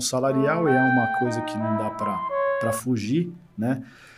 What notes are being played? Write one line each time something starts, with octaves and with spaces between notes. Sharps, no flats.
A3
G5
D#4
E4
C6
C#5